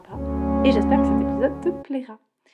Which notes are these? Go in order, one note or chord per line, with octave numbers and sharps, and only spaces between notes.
D2 F#3 C#4